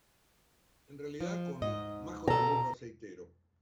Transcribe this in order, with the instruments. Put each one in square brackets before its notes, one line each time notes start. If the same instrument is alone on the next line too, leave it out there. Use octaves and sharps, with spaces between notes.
[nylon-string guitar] F3
G#2 D#5
[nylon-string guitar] B2 A4 [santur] A#5